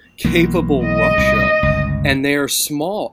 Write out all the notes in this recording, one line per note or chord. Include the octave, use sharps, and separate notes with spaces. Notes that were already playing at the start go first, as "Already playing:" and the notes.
B1 E3 A#3
D#5
C2 A#2
G1 C#2